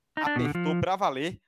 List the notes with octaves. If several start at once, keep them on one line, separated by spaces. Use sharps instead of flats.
D#4
D4
B2
D3
F3